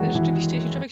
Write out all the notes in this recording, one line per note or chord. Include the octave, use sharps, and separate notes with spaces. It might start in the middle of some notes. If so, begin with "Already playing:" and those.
Already playing: F#2 D#3 E3 F#3 G#3 F#4
E3